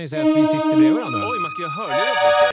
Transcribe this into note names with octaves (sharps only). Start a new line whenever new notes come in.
D#4
D#6
D5 F#5 A#5 D#6 G#6